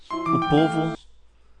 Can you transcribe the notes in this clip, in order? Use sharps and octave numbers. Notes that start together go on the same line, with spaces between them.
E4 C6
E3 D6
E3 G5
A3 F5
E4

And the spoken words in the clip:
o povo